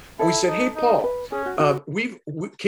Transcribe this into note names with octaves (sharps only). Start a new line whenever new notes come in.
E4 A4
D#4
D#4
B4
C#4 G#4
F#4
F#4